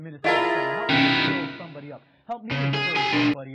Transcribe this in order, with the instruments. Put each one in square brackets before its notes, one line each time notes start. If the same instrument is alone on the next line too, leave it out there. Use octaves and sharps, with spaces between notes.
[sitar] E4 F4 A#4 [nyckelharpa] G#4 A#5 [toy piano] D5 D#5 A5
[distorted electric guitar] B2 D#3 [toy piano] C#4 D4 [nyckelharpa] B4
[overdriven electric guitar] C#3
G#4
G4 G#5
D4 A#4